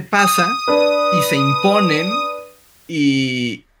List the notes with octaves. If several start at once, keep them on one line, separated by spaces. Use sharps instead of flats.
D#6
D4 B4